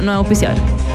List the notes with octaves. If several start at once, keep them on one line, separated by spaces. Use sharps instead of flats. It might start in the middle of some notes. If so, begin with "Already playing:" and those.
B1 B2 G#3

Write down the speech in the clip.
no es auspiciador.